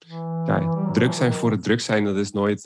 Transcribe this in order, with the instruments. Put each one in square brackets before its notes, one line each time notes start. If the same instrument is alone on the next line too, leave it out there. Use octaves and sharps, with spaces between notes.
[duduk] E3
G3
F#3
F3
E3
D#3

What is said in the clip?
ja, druk zijn voor het druk zijn, dat is nooit...